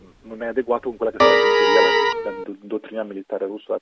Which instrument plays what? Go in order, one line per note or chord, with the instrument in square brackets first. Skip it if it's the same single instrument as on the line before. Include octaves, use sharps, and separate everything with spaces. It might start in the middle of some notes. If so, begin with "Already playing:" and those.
[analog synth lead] G#4 [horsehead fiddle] A#4 [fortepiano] D5 [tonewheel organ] A#5 B5